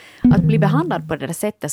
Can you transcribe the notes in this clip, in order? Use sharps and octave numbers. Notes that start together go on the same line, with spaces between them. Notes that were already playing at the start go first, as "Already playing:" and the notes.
B3
D#3
F3
D#3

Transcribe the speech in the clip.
att bli behandlad på det där sättet.